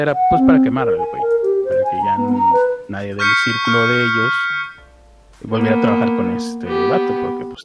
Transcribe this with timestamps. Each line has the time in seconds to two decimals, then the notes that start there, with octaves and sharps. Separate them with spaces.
0.14 F#5
0.37 C4
0.78 A#4
0.98 G#5
1.21 A#4
1.42 G4
1.65 C5
1.84 G#5
2.01 A#5
2.17 B3
2.33 A#5
2.53 B4
3.19 C#6 F6 G6 B6 C#7
3.65 F6
5.49 A#3 B3
6.63 B3 G4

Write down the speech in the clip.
era pues para quemar al güey. Para que ya nadie del círculo de ellos volviera a trabajar con este vato, porque pues